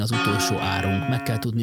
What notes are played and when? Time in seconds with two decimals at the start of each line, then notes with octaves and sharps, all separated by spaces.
0.12 F3 C#4 F#4
0.57 C#3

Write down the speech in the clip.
az utolsó árunk, meg kell tudni